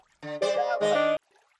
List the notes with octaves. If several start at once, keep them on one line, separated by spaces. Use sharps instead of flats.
D3
G3 C5 D5
G#3
D#3 G#3 D#5
D4